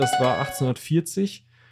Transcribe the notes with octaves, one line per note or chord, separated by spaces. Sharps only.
F#5
F#5
C#5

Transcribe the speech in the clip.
Das war 1840